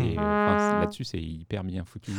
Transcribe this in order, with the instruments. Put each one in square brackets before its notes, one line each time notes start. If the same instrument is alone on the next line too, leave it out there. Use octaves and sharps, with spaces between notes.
[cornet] G#3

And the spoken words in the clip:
Et euh, là-dessus, c'est hyper bien foutu.